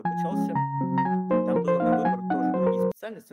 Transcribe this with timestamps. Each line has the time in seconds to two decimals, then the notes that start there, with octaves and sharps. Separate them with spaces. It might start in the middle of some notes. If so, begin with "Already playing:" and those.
0.05 F3 G#5
0.31 G#3 C#4
0.55 C#3 A#5
0.81 F#3 C4
0.98 A#5
1.05 F#3 G#5
1.30 A#3 D#4 C5
1.55 F3 A#4
1.68 C5
1.80 A#3 D#4 F5
1.92 F#5
2.05 F#3 G#5
2.30 C4 D#4 F#5
2.54 F#3 C5
2.67 A#4